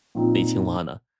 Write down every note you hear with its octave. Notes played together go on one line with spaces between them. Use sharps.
A#2 F3 C4 D#4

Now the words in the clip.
那青蛙呢，